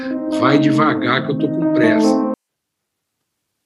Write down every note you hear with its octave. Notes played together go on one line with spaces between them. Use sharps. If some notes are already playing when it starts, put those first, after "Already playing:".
Already playing: C4
D#4
D#4
A3
A3
C4
D#3
D#4
D#4
A3
C4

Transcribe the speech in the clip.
vai devagar que eu estou com pressa.